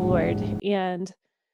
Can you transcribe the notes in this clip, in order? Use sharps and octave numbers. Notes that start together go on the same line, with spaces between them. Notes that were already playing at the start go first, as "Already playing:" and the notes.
Already playing: A#1 G#2 E3 F#5
A#1
G#2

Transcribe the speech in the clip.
Lord. And